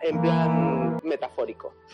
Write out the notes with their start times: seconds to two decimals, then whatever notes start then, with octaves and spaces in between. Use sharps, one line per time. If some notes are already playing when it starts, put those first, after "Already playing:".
0.11 E3 A#3